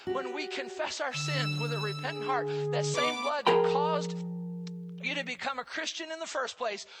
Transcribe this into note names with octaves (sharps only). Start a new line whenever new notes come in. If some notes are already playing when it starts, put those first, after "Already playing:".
F#4 G4
D3 E6
G#4
B3 B4 D6
F3 G#4 A#4 G5 B5